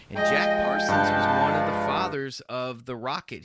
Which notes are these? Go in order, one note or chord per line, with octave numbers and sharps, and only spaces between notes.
F3 G3 G#3 D#5 G5
G2 A5 F#6